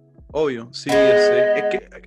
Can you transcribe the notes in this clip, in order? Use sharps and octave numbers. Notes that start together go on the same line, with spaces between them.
G#3 B3 D#5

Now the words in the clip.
Obvio, sí, este, es que,